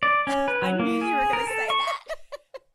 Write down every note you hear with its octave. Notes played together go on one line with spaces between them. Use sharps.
D5
C#4
B4
F#3
A#3
G#4
A#4
A4
C#6